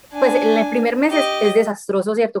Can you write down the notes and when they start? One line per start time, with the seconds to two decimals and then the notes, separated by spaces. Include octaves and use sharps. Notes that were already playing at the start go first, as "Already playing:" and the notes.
0.13 D4 G#5
1.10 G4 D#5